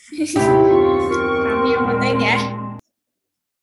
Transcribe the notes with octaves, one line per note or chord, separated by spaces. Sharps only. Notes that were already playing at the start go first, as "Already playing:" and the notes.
D#2 A2 C3 E4 G4 B5
F#2 B2 C4 F4 C#6
A#4
A#2 G#3 D4